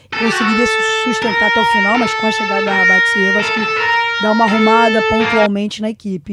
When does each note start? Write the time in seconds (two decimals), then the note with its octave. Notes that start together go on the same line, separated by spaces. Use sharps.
0.13 A4
0.22 G4
0.32 F#4
0.40 A4
1.22 A#4
1.95 A4
2.68 A#4
3.40 A4
3.58 A4
3.77 A#4
4.48 A4
5.21 A#3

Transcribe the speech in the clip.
conseguiria se sustentar até o final, mas com a chegada da Rabat acho que dá uma arrumada pontualmente na equipe.